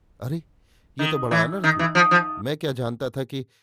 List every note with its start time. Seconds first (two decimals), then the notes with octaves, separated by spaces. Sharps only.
0.99 D#3
1.31 E3
1.64 D#3
1.79 E3
1.95 F3
2.11 F3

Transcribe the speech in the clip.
अरे, ये तो बड़ा अनर्थ हुआ। मैं क्या जानता था कि